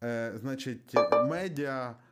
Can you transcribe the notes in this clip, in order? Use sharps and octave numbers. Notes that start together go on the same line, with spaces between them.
D5
D5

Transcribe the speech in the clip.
значить, медіа,